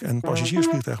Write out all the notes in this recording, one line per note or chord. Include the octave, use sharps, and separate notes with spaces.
E3
E4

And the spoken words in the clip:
een passagiersvliegtuig